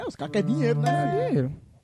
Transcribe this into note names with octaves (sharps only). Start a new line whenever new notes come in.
D3
F4